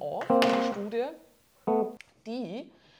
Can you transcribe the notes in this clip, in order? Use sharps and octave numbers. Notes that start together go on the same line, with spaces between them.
A#3 C4
A3 B3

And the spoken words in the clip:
auf in die Studie, die